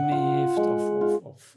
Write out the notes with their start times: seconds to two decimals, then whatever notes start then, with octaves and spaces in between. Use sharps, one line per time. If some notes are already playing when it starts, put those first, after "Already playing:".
Already playing: F#5
0.12 F4
0.57 G#3
1.01 F4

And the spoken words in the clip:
mee heeft of, of, of,